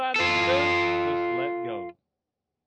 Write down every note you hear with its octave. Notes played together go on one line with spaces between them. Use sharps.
F4 A4